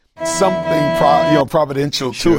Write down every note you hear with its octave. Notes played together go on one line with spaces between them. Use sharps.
E2 D3 F3 B3 E4 E5
E4 E5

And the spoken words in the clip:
something, pro, you know, providential Sure.